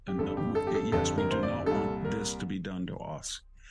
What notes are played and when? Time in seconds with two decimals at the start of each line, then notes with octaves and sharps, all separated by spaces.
0.08 G4
0.18 G1 F2 D3 G3 A4
0.37 G4
0.55 A4
0.67 G4
0.75 A4
0.92 G1 F2 D3 G3 A4
1.18 A#4
1.31 C5
1.43 D5
1.66 C2 A#2 G3 A4
2.05 A#4